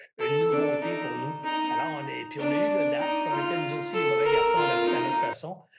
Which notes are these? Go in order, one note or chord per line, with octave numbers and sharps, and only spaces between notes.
A4
D4
D#4
D#4
D4
D#4
F4
A4
A#4
F4
D#4